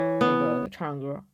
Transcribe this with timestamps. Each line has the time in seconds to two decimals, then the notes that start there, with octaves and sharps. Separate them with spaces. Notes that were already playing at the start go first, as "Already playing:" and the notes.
Already playing: E3 C#5
0.21 B3